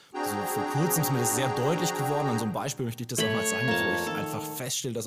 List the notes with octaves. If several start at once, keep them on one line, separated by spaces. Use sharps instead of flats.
C4 D4 F#4 G#4 G5 A#5
A3 C#5 B5
F2 A#3 A5
D#3 A4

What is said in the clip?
so vor kurzem ist mir das sehr deutlich geworden. An so einem Beispiel möchte ich das auch mal sagen, wo ich einfach feststelle, dass